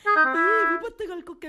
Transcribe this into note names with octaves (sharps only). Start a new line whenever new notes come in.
G#4
D#4
C4
E4